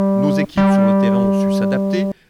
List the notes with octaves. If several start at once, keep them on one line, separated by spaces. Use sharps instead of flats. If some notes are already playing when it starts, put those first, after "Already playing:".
Already playing: G3
G3